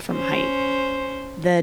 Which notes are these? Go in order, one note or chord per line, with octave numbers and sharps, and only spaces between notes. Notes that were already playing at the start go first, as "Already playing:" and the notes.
C#4 C5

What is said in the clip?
from height. The